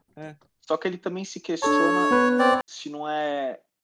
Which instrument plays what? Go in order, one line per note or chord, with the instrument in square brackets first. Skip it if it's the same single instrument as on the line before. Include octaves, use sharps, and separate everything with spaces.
[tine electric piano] D4 A4 A5 [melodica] C#5
[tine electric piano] B3 B4
[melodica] C4 D5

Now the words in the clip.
é. Só que ele também se questiona se não é